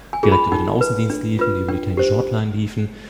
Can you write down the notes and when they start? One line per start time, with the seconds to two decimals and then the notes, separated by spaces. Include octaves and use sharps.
0.13 G#5
0.23 F4 G#4
0.32 B5
0.52 D#4 G5
0.81 B4
1.10 D4
1.39 F4 B4
1.69 D4 G5
1.97 G4 C5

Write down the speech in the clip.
direkt über den Außendienst liefen, die über die technische Hotline liefen,